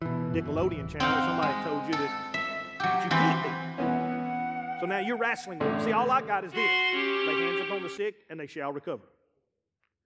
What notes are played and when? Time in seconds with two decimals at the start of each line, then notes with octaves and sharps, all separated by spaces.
0.02 B2 E3
0.34 F#2
0.57 D1 E3
1.00 C4 D#4 F5 F#5
1.42 G#3
1.93 A4
2.34 E5
2.80 F#3 G4
3.11 E3 C4 B4
3.78 E3 B3 C#4 F#5
5.60 A1 A2 D3
6.53 F#4 C6
6.94 C#4 G4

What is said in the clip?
the Nickelodeon channel, or somebody told you that, that you can't be. So now you're wrestling with it. See, all I got is this lay hands upon the sick and they shall recover.